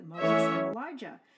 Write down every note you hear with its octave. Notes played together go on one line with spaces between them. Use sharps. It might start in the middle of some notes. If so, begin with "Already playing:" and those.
E3 A3 C#4 C#5 E5